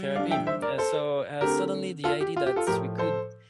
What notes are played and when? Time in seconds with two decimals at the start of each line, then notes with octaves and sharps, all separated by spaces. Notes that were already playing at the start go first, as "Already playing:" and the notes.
0.15 D3 G3 D4 D5 F5
0.30 E5 G5
0.47 C5 E5
0.62 A#4 D5
0.78 A4 C5
1.41 D3 A3 C4 G4 A#4
2.04 F4 A4
2.21 G4
2.37 F4
2.47 G4
2.56 F4 A4
2.67 A2 F3 A3 G4 A#4
2.98 A4 C5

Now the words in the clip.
therapy. Uh, so uh, suddenly the idea that we could